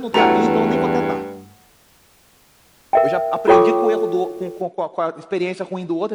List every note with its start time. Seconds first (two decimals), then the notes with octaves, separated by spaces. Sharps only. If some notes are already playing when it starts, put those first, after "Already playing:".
0.14 E2 G2 E3 F#3 A3 F#5 A#5
2.93 A#4 E5 G5
3.48 F4 A4 C#5 G5 C#6 D6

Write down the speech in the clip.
não ter a minha, então eu nem vou tentar. Eu já aprendi com o erro do, com, com, com a experiência ruim do outro,